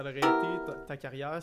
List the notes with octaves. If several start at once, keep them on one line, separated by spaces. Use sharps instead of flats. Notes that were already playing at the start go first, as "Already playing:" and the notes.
B3 E4 G4 A#4